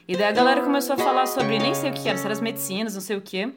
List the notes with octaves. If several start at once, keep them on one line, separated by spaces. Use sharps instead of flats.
C5
B3 E4 C5
F#4 G#4 D#5 B5
C#3 G5 C#6
C#5 D#5 F5
C#4 A4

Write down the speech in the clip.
E daí a galera começou a falar sobre, nem sei o que era, se era as medicinas, não sei o que.